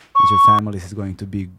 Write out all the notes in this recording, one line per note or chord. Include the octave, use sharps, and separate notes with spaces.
C#6